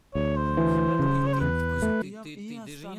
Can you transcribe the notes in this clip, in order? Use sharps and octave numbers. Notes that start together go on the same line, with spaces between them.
D2 C#5
C5
E3
C#3
C#5
C5
E2 B4
A3